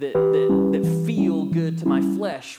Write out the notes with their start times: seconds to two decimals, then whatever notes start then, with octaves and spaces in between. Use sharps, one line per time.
0.15 E3 G4 B4
0.49 G3 C#4 E4
0.83 E3
1.17 G3 C#4 E4
1.52 E3
1.85 G3 C#4 E4